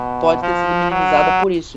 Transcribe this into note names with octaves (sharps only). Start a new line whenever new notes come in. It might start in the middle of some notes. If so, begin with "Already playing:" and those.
Already playing: B2
F3
F#3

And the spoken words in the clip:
pode ter sido minimizada por isso.